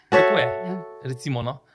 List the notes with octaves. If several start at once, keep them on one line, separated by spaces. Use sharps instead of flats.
F#4 A4 C#5 E5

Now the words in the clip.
Tako je. Ja. Recimo, no.